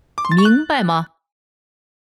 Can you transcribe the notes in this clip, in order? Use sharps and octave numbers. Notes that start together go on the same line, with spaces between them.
D6
C6
A6
C#6
F#6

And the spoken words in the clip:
明白吗？